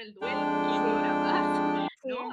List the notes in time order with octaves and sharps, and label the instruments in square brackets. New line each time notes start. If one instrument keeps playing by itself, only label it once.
[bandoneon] F2 G#3 D4 G5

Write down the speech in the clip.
el duelo, quién llora más, ¿no?